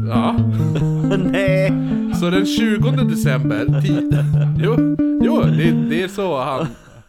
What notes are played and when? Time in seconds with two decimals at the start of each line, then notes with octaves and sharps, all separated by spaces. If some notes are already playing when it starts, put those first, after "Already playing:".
Already playing: A2
0.15 A#3
0.37 A2
0.59 D#3
0.81 D#3
1.04 C4
1.25 C4
1.47 D#3
1.69 C4
1.91 A3
2.13 F3
2.35 D4
2.57 A3
2.80 D3
3.01 A3
3.23 D3
3.45 D4
3.68 D3
3.89 D4
4.11 D3
4.33 D3
4.55 D#3
4.78 D4
4.99 D4
5.20 A#3
5.43 D#3
5.65 A#3